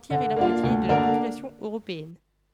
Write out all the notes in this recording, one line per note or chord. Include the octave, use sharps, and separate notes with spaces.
D3
A#3 D4 F4
D2
D3 A#3 D4 A#4